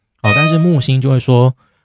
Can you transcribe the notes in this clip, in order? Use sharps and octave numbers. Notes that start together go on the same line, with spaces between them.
D#5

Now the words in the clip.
哦。但是木星就会说，